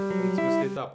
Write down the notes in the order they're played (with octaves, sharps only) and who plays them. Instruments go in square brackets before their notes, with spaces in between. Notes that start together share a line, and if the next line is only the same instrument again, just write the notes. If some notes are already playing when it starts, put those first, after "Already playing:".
Already playing: [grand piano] G3
[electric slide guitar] F#3
E4